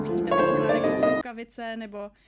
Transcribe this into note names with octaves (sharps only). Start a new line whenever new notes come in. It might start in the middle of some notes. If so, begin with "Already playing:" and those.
Already playing: D2 G#3
F3
F3
C#5
D3 C5
D3
A#3 D5
C2 D#5
D#5